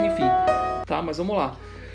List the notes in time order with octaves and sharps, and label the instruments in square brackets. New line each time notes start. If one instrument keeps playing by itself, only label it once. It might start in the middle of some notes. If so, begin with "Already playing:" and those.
Already playing: [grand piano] E4
F#4
D#5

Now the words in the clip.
enfim. Tá, mas vamos lá.